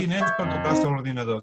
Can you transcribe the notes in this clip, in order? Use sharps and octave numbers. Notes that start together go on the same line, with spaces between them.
E5 C#6 G6 G#6
F2
C4 D#4